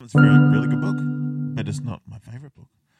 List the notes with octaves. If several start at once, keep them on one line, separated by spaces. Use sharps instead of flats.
D3 B3 F6